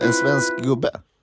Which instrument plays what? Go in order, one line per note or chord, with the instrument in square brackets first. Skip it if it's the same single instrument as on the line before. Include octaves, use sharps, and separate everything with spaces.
[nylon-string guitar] C4 E4 F4 [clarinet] B4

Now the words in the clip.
En svensk gubbe?